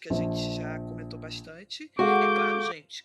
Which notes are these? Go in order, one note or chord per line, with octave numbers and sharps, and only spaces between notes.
A#1
G#3 F#4 A4 F5 C#6 D6 G6